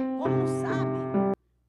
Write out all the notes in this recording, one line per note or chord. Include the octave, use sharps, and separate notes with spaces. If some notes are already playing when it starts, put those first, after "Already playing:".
Already playing: C4
C3
C3
G3